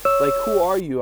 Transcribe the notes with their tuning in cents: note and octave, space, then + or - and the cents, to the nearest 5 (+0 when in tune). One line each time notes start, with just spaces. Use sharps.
C#5 +0 E6 +0